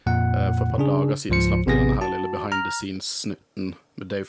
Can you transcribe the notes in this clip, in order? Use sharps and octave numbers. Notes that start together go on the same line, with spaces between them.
F2 A#2 F#5
C#3 D4 G#4
C#2 G#2 F3 C5 C#7
A1 C3 B3 G#4 A#6
F#4 A5
A#5 F6